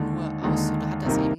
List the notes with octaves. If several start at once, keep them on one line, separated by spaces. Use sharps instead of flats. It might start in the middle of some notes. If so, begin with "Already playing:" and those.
Already playing: D#2 D3 G#3 D#4
D#2 D3 G#3 D#4
C2 C3 D#3 A#3 D#4